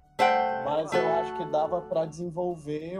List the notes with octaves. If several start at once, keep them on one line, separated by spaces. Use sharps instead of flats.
A3 C5 F#5 G5
A3 F#4 A4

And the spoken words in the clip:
Caralho. Mas eu acho que dava pra desenvolver